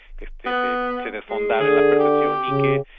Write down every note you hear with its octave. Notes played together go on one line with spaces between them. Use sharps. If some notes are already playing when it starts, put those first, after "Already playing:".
B3
G#3
D3 G#4
G4
C#3